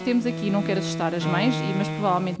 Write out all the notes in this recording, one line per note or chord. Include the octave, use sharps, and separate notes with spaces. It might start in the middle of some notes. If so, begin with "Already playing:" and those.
Already playing: F#3
E3
D#3